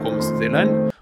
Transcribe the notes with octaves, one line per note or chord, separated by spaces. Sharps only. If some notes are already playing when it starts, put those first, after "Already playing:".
Already playing: F2 D#3 A3 C4 C6
F2 C6
D#3 A3 C4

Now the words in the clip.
komme seg til den.